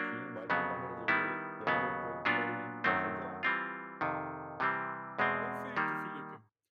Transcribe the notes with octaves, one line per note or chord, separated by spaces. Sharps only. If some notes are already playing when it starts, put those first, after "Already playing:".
Already playing: F#3 A#3 D4
F2 C#3 F#3 B3
D#3 G3 B3 E4
D#2 C#3 F#3 B3
A#2 F#3 B3 D4 F4
F#2 D#3 F#3 A3 C4
E3 G3 C4 F4
F2 C3 D#3
C3 E3 G3 C4
E2 B2 G#3 C4
D#3 G3 A#3